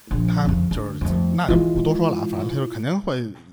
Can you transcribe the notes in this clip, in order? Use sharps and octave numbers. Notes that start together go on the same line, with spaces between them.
A#1
F2 C#3
D2
F2 A3
E3 G#3 E4 F4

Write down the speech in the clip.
他就是怎么那就不多说了啊，反正他就肯定会